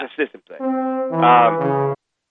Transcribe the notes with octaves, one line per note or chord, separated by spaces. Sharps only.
C4
E3
C#3